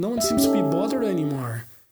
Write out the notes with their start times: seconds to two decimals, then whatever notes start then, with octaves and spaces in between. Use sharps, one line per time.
0.17 E5
0.24 G4
0.31 D#4
0.37 C#4
0.44 A4